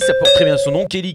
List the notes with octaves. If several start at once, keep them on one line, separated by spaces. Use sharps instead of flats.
C5
C#5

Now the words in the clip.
Ça porte très bien son nom. Kelly